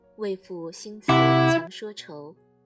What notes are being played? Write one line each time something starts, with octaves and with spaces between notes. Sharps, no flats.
C3 E4 F#5 D6